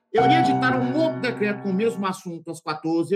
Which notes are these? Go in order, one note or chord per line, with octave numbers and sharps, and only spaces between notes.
C2 F#5
C2
B2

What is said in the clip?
Eu iria editar um outro decreto com o mesmo assunto às 14.